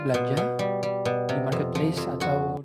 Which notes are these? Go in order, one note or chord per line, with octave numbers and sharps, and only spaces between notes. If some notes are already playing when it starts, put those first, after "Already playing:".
Already playing: G3 F4
B2
B2
G3
G3
B2
C3
F2
F3
F2
F2 F#4